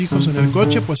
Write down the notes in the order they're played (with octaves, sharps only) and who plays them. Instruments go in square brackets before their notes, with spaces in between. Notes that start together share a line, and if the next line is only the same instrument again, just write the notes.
[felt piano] C#3 [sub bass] E3
[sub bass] D3
[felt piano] C#3
[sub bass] B2
[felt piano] D3
[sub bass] A2